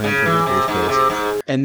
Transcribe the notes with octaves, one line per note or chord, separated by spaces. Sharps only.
C#3
E3
C3
G#2
C3
G#2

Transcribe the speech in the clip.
handed over the briefcase and